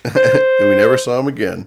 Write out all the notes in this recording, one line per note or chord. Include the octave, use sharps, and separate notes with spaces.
C5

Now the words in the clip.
and we never saw him again.